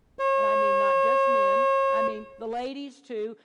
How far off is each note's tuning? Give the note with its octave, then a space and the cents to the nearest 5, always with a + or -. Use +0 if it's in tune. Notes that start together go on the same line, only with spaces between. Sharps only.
C#5 -40